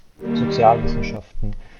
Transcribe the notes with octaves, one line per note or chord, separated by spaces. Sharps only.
D#2 D#3 G3 A#3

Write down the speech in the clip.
Sozialwissenschaften,